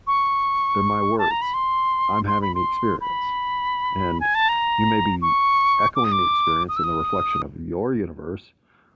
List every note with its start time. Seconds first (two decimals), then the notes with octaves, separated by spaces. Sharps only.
0.07 C#6
1.18 A5
1.31 A#5
1.42 B5
1.54 C6
2.27 C6
2.42 B5
2.55 C6
3.01 B5
4.20 G#5
4.35 A5
4.49 A#5
5.22 C#6
5.95 D6
6.04 D#6
6.12 D6
6.69 D#6
6.77 E6
6.84 D#6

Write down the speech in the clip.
they're my words. I'm having the experience. And you may be echoing the experience in the reflection of your universe,